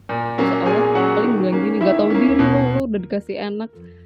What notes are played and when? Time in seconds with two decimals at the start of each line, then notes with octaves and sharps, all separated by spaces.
0.09 A#2
0.38 F#3 A#3 C#4
0.66 A#2 G#4 G#5
0.95 F#3 A#3 C#4 F#4 F#5
1.23 D#3
1.52 A#3 C#4
1.81 D#3 E4 E5
2.10 A#3 C#4
2.39 B2